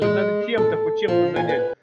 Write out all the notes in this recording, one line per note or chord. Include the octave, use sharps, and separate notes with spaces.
G#3
A4
F3
G#5
B4